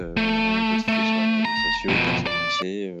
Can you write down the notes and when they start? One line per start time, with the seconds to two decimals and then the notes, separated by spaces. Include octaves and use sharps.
0.17 A3
0.88 A3
1.45 A#5
1.89 F2 B2
2.27 D5